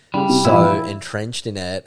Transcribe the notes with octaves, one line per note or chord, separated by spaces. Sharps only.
C#3 G3
C3
A#2 E4
F3
E3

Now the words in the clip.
so entrenched in it.